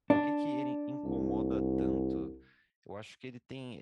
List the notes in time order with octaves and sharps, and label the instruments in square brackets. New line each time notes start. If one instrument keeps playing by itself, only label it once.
[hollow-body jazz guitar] D4
[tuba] C2